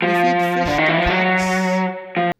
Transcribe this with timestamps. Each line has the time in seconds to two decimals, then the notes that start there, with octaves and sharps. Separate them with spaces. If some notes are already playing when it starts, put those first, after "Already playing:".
0.02 F3
0.68 D3
0.78 D#3
0.89 E3
0.98 F3
1.10 F#3
2.17 F3